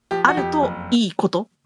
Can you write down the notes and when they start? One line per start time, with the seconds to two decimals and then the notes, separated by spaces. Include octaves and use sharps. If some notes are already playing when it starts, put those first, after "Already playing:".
0.11 F3 G4
0.28 F#4
0.37 F2 G4
0.63 F#1